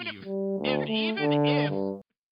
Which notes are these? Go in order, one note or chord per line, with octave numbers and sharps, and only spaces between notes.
G3
D2
A3
D3
G2